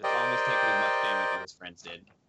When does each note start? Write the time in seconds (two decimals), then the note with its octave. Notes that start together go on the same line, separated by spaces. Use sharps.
0.03 G4 A#4 C5 D5 D#5 G5